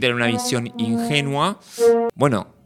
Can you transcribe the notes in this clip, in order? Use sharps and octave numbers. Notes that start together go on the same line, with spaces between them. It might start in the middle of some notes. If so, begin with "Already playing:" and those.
B3
A#3
A#3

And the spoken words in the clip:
tener una visión ingenua, bueno,